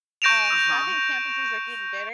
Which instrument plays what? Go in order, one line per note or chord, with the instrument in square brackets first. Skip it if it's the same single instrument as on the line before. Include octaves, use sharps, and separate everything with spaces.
[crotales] C#6 G6 A#6 D7 E7 F7